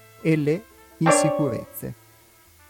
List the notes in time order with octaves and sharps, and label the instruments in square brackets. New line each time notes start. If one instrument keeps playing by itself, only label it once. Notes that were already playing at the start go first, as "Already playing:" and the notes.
[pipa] C4 D4 C#5 D5